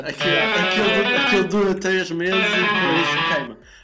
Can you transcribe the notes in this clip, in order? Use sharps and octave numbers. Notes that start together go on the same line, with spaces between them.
D3
A3
G#3
F#3
A3
B3
C#4
B3
A3
G#3
A3
G#3
F#3
C#3
D3
D3
E3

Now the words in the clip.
Aquilo, aquilo, aquilo dura três meses e depois queima.